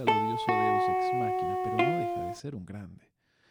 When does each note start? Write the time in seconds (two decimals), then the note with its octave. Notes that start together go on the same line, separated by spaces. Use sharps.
0.08 A4
0.49 F#4
1.79 F4